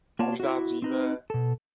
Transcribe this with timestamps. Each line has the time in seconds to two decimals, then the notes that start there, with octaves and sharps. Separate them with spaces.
0.19 A#3 F4 C#5 D5 A5
0.40 E4 F#4
0.82 C4 D#4 B4
1.30 B2 A4